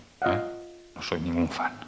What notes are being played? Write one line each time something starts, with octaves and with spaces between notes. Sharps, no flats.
F4 D#5 F5 F#5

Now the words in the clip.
¿eh? No soy ningún fan.